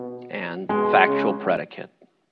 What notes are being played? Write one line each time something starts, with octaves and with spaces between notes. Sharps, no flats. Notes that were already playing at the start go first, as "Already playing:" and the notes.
Already playing: B2
B2 G#3
C#3